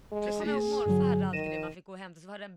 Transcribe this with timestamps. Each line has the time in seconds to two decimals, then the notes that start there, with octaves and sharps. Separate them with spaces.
0.11 G#3
0.46 A3 G#4
0.86 G2 D3 F#3
1.33 D#3 A#6 D#7 E7